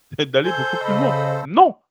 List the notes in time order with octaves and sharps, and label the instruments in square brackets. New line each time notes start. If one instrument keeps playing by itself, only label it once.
[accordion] A4 C5 [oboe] G#5 [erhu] G6
[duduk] C#3 [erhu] D#5 [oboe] B5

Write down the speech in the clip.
d'aller beaucoup plus loin. Non,